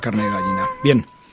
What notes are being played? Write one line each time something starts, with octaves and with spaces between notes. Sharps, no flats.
C5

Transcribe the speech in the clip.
carne de gallina. Bien,